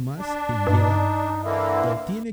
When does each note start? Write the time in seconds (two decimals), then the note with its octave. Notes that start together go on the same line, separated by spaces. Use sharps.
0.19 D4
0.67 G2 D#4
1.44 D3 E3 A#3 E4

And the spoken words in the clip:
más en Jeddah, o tiene